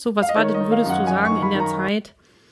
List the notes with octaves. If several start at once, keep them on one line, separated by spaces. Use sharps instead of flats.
F5
D#5
D#3 C#5
D#5
D#3
F5
F#2
F#5
F#2 G#5
C#6
D#3
B5
D#3
A#5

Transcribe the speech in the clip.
So, was war denn, würdest du sagen, in der Zeit,